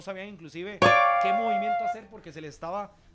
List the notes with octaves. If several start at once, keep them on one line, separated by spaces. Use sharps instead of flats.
C#5 D5 F5 G5 C#6 D6